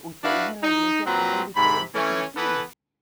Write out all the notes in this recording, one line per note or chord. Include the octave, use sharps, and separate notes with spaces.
D4 E4 F#4 B4 F5
D#4
A#2 F#3 C4 B4 A#5
G#2 C3 B5
E3 A3 C#4
E3 B3 A4 B4